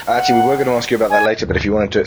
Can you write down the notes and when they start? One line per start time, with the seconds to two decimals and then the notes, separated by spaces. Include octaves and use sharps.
0.09 F5
0.16 F#5
1.10 G#5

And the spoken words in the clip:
Actually, we were going to ask you about that later, but if you wanted to